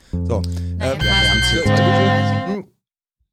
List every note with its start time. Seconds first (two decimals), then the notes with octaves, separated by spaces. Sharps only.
0.13 F2
1.01 B1 G6 C7
1.65 G#2 D3 C4 F5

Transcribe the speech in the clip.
So, Naja, ähm, wir haben- wir haben phasenweise CO2-Budget. teilweise. Hm.